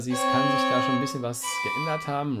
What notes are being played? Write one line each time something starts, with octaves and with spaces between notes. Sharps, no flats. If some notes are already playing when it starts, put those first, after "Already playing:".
C4 C#5
B5 D6